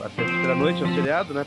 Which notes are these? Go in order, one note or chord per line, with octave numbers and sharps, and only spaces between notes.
F3 C4 C5
F3 C4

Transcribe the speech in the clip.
a terça-feira à noite, é o seriado, né?